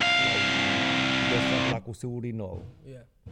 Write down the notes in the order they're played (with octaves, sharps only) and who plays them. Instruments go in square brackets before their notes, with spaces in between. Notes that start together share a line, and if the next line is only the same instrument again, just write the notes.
[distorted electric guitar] C2 F5